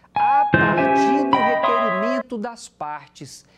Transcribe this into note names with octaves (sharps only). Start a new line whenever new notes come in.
G#5
E3 G#3 F4 C5 G6
C#4 G4 C5 E5 G#5
D#5 G5 B5
C#5 E5 C6 D#6